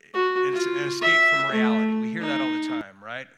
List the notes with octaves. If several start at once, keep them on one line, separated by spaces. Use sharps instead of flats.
F#4
F4
E5
A3
D#4